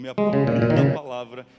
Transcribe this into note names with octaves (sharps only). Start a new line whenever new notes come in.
G#3
C#3
A#2
A#2
D#3
C#3